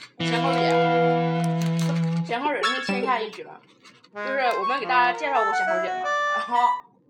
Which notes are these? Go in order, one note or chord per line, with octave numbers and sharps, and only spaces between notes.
E3 B3 F5
C#6 E6 F6 G#6 A6
G3 E7
G#3
C5
C#6
F3
A#4
A4
F#5
E4
F#4
D5
B5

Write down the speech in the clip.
咸口姐，咸口姐真是天下一绝，就是我们给大家介绍过咸口姐嘛，然后